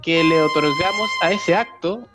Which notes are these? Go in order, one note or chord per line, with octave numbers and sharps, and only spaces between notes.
C6